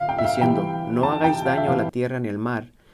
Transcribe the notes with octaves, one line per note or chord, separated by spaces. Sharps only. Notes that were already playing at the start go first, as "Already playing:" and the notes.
Already playing: D3 E5 F5
G5
E5
F5
C3 E3 G3 G5
A5
G5
F5
E5
C3 E3 B3 F5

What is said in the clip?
diciendo, No hagáis daño a la tierra ni al mar,